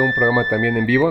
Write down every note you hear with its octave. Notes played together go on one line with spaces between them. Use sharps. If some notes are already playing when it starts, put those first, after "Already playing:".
Already playing: A6
A6
A#6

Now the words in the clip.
un programa también en vivo,